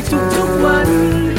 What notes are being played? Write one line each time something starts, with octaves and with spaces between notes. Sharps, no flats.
F#3
F#3
E3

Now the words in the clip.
ทุกๆวัน